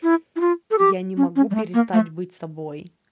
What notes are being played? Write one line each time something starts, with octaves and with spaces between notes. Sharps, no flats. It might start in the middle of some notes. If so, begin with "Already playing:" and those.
E4
E4
F4
A4
G4
C#4
C#4
G3
A3
A#3
A3